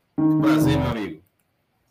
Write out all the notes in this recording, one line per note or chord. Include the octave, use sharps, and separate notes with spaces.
D#3
D#3
F1